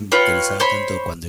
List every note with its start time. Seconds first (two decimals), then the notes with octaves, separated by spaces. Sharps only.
0.12 F4 G4 B4 C#5
0.60 C5 C#5 B5